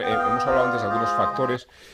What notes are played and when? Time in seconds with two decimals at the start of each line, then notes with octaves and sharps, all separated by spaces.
0.02 B3 G5
0.11 F5
0.19 D#5 G5
0.40 D#5
0.45 F4 D5 F5
0.82 F5
0.89 G#3 C5 D#5
1.33 G#3 G#4 C5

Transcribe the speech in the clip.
Eh, hemos hablado antes de algunos factores.